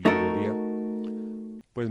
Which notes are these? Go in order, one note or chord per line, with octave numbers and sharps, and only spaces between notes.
A3 D#4 F#4 A4 A#4